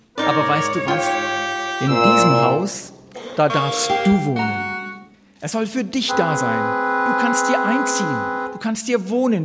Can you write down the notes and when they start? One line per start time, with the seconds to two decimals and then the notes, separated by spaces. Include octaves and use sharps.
0.18 G#2 D#4 A#4 C#5 D5
0.88 F4 G4 G5
1.89 A#2 E4 C5 D5 E6
3.50 A#3 C#6
3.90 G4 C7
4.36 F#4 F#5 A#5
6.09 C4 G#4 B4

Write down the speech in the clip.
Aber weißt du was? In diesem Haus, da darfst du wohnen. Es soll für dich da sein. Du kannst dir einziehen. Du kannst dir wohnen.